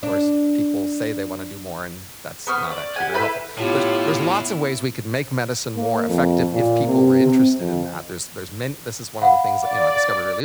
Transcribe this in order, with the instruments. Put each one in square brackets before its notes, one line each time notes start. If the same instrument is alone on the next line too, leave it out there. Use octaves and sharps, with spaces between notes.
[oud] D4
[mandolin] B3 C5 C#6 F6
D5
G4 F#5 G#5
E4 A4 B4 G6
[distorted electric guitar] A2 [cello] B3 E4 [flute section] F4 G4 C#5
[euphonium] A#3
F2
A#2
C3
C4
F2
[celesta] F5 F#5 B5
[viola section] D5